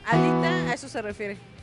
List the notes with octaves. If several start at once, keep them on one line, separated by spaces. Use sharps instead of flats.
E3 B3 F#4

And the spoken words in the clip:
Alita, a eso se refiere.